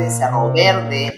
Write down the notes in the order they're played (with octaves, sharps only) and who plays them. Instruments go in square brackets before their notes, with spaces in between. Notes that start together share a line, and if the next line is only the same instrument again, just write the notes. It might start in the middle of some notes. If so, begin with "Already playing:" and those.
Already playing: [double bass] A#2
C3
A#2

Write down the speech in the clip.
de Cerro Verde,